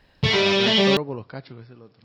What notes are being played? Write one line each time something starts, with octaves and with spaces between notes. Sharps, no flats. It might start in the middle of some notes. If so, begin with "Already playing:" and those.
A3
G3
A3
G3